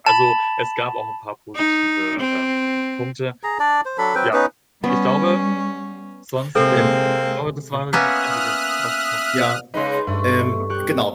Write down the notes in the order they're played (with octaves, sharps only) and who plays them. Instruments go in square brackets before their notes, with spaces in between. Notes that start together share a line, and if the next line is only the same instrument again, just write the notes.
[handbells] A5 B5
[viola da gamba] D#4
C4
[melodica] G#4 A#5
D4 D5
C5
F#3 D4 A4 B5
F#3 C4 B4 G5
B3 C#4 D#4 B4
[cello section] G3 [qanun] B3 [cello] C#4
[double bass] C3 G#3 [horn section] A#3 C4 [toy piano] A4
[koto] A#3 B3 C#4 [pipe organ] E5 [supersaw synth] D#6 F6 F#6
[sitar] C#3 G#3 D#4 [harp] B4 C6
[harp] G2 [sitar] A3
[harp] G4 C#6 F#6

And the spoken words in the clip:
Also es gab auch ein paar positive ähm, Punkte. Ja, ich glaube, Sonst, ähm, ich glaube, das war das Einzige, was ich noch. Ja, ähm, genau.